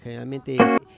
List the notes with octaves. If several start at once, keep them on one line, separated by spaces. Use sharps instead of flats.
A#3 C#4 F#4